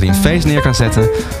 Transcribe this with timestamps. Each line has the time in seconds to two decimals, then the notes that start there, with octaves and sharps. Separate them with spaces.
0.09 G3
0.31 B2
0.57 C5
0.87 D#4
0.98 A4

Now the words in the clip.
Die een feest neer kan zetten.